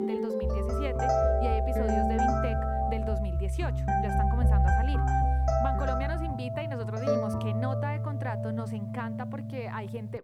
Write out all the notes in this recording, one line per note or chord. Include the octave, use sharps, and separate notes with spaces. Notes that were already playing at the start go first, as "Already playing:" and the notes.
Already playing: A3 G4
A4
A3
C5
C2
D5
C2 E5
C3 G5
E5
C2
C2
A3
G5
C2
G5
C3 E5
C2
C3
C2
C2
C3
G3 G5
G5
C2
C2
C2 G5
C3
G5
C2
C2 E5
G3
G5
E5
C3
A2
A2
A2
E5
A3 D5
A2